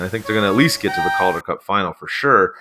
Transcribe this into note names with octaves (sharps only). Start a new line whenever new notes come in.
C#5
G5 A#5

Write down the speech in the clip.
I think they're going to at least get to the Calder Cup final for sure.